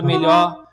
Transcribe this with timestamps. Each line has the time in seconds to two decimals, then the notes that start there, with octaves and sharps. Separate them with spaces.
0.03 C#3
0.11 F#4
0.20 D#4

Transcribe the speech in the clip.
a melhor,